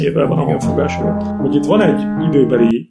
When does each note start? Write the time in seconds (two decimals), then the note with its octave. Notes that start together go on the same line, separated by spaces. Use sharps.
0.23 C3
0.62 F2
1.01 G#3
1.39 D3
1.78 G#3
2.17 D#3
2.56 G#3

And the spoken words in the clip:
évvel van a honfogás előtt. Hogy itt van egy időbeli